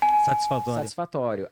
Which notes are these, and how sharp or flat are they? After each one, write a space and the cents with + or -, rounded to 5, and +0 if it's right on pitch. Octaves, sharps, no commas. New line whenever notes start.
G#5 +20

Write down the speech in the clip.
Satisfatório. satisfatório.